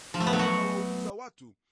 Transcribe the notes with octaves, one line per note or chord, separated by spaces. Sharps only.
F3
A3
B3
F#3
F#4